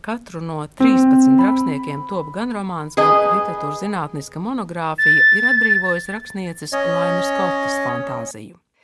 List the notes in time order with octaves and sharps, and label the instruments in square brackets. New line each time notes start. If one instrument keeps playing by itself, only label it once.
[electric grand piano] C4
B5
[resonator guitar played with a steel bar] G#4 B4 D#5
[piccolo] A6
[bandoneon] C#4 C#5 D#5